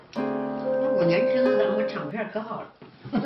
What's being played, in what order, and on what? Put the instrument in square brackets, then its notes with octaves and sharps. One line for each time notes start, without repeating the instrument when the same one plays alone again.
[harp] D2 C4 G#4
[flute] C5
[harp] G#4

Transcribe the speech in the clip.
那我年轻那咱我场片可好了，